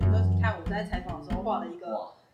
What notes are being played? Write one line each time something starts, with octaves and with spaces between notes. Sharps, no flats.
F#2 E3
F3 G#3
C4
D3
G#3 B3